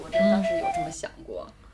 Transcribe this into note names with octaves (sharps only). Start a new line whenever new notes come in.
E5
E5
G5
F5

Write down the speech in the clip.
我真的当时有这么想过。